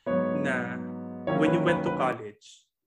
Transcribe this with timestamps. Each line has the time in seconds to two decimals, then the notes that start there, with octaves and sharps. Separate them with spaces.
0.06 G#2 F#3 B3 C#5
1.27 D#3 F#3 A#3 C#4 E4 C#5
1.46 B4
1.67 B4
1.86 B4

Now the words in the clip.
na when you went to college,